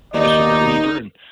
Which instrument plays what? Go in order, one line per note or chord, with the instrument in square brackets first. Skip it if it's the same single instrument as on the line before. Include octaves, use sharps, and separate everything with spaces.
[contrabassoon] D#2 [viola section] D#4 [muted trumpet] D5 [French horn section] D#5